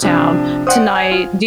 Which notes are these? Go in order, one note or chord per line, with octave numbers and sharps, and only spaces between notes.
C3 F3 D4
C5 D5 F#5 G5 D#6
G#5
F4